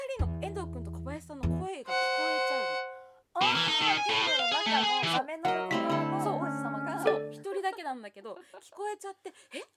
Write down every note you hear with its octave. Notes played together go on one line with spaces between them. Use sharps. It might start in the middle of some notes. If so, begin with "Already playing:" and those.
E2
E2
C5 F#5
B2
E3
D#4
D#3
G#5
A2
C5
F5
G#4
A3
G#4
E3
F#3 A#4 D#5 F#5
G3 A3 C4 E4 B6
D3 A4
C#4
A4 D5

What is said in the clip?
人の遠藤くんと小林さんの声が聞こえちゃうの。あーゲームの中の画面の向こう側の王子様が。そう。一人だけなんだけど聞こえちゃって「え？